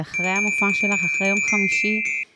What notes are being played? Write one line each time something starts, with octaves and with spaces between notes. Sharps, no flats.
D7
D#7
D7
D#7
D7
D#7
D7
D#7
D7
D#7
D7
D#7
C7 D7
D7 E7
C#7 D#7